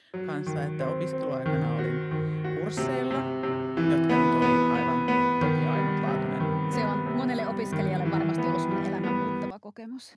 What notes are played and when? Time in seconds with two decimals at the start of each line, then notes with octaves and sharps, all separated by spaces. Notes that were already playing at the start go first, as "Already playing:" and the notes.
0.14 F#3
0.46 D#3
0.80 C4
1.13 C4
1.46 D#3
1.79 F#4
2.11 D#3
2.44 F#4
2.77 C3
3.11 C3
3.43 C3
3.77 E3
4.09 B3
4.42 B3
4.75 B3
5.08 B3
5.41 D#3
5.75 G3
6.07 C3
6.40 D#3
6.73 B3
7.06 C3
7.39 G3
7.72 D#3
8.05 E3
8.38 B3
8.71 G3
9.04 B3